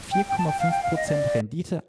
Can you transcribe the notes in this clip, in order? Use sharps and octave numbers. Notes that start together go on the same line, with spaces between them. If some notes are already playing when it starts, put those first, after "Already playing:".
G5
G5
A5
G5
F5
G5
F5
D#5
D5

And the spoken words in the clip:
4,5 Prozent Rendite